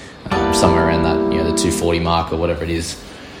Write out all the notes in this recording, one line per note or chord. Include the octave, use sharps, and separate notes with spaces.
G3 A#3 B3 E4 G4 B4 A5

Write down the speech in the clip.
um, somewhere around that, you know, the 240 mark or whatever it is.